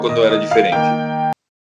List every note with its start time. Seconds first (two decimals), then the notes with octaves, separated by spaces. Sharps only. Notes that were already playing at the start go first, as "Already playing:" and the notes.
Already playing: D#3 A#3
0.09 D#5
0.30 D#5
0.51 F5
0.72 D#3 A#3 G5